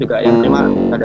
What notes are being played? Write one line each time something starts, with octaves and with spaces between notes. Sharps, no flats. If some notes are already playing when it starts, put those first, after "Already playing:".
A#2
C#2
G1
F#1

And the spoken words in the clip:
juga yang terima pada